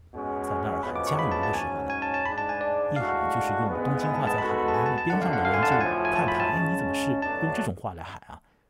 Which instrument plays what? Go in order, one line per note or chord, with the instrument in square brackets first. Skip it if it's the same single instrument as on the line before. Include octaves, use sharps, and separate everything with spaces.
[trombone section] B2 G#3 C#4
[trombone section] D2 C#3 F3 G#3 B3 [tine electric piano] B5
[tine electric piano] D6
C#6
B5
A5
A5
[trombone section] G#2 F#3 C#4 [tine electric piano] G#5
[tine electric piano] G#5
A5
A5
[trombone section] G#2 G#3 D4 [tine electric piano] B5
[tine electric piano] A5
G#5
D5
[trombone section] A2 G#3 D4 F#4 [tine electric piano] F5
[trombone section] A1 G#2 G#3 B3
[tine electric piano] G#5
A5
A5
[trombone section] G#2 G#3 B3 F#4 A4 [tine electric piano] B5
[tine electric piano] A5
G#5
A5
A5
[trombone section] G#1 F#2 D3 [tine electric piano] F#5
[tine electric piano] F5
F#5
F5
G#5
A5
F#5
[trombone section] B1 A2 F3 [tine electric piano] G#5
[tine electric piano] G#5
A5
B5
G#5
A5
[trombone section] C#3 G#3 C#4
[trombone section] B1 B2 F#3 A3 D4 [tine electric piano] A5